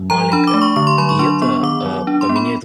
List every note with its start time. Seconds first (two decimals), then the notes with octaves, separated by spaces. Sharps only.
0.10 F3 A#5
0.32 D4 B5
0.47 D6
0.54 A3
0.62 C#6
0.76 D3 C#6
0.87 C6
0.98 F#3 B5
1.09 C#6
1.19 D4 C6
1.42 B3 C#6
1.63 D#3 D6
1.86 F#3
2.07 D4
2.21 C6
2.29 B3
2.36 B5